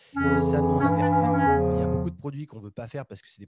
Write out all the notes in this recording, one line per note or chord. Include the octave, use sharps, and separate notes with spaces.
F2 C#3 E3 C#4
G2 E3 C#4
C#4
D4
C#4
A#3
C#4
E2 C#3 F3